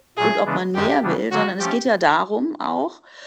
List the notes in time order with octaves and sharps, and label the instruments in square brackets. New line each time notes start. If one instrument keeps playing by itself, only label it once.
[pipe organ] A#2 F#3 A3 [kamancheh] G#4
[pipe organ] C#3 E3 G#3 B3 D4
[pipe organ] F#2 D#3 G#3 [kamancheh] G4
[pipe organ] C#3 E3 G3 B3 D4
[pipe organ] D3 F#3 A#3 [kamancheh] F#4
[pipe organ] F3 A3 C#4 [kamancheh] G4